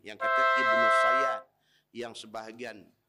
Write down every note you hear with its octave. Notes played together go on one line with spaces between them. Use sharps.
C5 E5